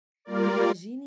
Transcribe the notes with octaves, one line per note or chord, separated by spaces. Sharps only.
G3 A#3 F4 A#4 D5